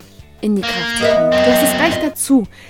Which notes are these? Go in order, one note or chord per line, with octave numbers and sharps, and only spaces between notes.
A#3
B3 A#4 D#5 E5
F#2 C4
F4 D#5 E5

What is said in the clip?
in die Kraft zu kommen. Du hast das Recht dazu,